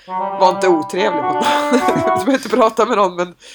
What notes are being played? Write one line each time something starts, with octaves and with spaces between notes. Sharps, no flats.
F#3
G3
G3
G3
G3
D4
D4
F#4
D4
D4
F#4
E4
F#4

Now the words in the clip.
var inte otrevlig mot någon. du behöver inte prata med någon men